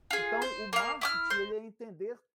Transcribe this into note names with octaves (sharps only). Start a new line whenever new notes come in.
F4 G#4
C5
A#3 F5
E4 D6 F6
C5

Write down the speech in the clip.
Então, o marketing ele é entender